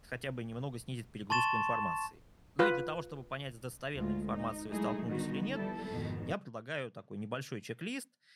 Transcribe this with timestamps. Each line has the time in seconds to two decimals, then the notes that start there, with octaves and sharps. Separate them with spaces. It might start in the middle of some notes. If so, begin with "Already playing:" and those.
1.30 A5 C6 C#6 A6 E7
2.59 F4 B4
3.95 D2 G#3 F4
4.30 D#4
4.68 F#3 G#3 A3 D#4 E4 G#4
5.06 D3 D#3 G3 B3 D#4 F#4
5.53 F3 G3 B3 E4 A4
5.89 F2 G#2 B2 D#3